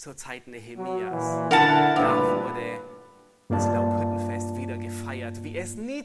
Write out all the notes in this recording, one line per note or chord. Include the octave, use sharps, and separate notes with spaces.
F#3
A#2 E3
D3 E4 A#4 F#5 A5
A1 G2 A#2 B4
G2 A#3 F4 D5 A5